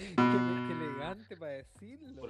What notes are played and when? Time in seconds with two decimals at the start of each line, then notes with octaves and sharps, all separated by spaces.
0.18 B2